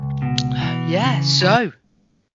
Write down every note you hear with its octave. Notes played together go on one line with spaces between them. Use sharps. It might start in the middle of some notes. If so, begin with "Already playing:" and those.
Already playing: C#2
B2
E3
C#3
E3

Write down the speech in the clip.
yeah, so